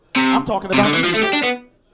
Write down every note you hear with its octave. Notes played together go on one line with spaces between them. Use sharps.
C3
C3
D3
E3
F3
A3
G4
D4
B3